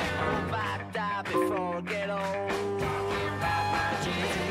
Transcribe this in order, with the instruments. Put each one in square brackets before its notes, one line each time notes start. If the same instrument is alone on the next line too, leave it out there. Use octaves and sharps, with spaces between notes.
[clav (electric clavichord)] C#2 D#3 B3
[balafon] D#4 F#4 C5 C6
[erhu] G#5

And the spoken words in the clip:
I hope I die before I get old. Talking about my generation.